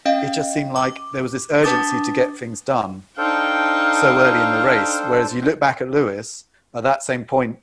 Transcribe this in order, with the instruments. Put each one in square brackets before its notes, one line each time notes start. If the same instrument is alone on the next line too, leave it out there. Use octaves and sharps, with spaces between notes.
[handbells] C#4 D#5 F5 G5
D6
D4 B4 A5 D6 D#6 A6
[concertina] D4 A4 C5 [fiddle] D#4 G5 [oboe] F5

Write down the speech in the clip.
it just seemed like there was this urgency to get things done so early in the race whereas you look back at lewis at that same point